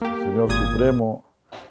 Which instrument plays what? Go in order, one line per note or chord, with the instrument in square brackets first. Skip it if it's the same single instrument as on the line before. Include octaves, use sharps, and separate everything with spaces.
[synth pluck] A#3 G4
G#1 A#2 D#6 G#6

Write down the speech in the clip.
Señor Supremo